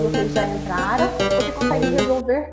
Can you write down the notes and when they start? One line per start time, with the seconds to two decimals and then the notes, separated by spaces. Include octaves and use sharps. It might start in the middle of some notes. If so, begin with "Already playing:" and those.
Already playing: D#3
0.14 C4
0.25 D3
0.36 C4
0.78 C4
0.98 B3
1.20 G3
1.31 G3
1.40 G#3
1.61 B3
1.71 D#3
1.82 F3 C4
1.98 G#3